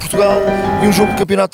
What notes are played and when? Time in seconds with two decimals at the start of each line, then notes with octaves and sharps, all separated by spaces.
0.13 G3 D#5
0.30 G3 D#5
0.47 G3 G5
0.64 G#1 G#5
0.81 D2 G5
0.98 D2 G5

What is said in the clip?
Portugal e um jogo do Campeonato